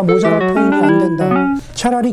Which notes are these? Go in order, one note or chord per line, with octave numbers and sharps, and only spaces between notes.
A4
E3 G4
F#3 F#4
A3 C#4
G3 D4
D4
E4
F#3
B3
C#4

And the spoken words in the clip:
모자랄 터이니 안 된다. 차라리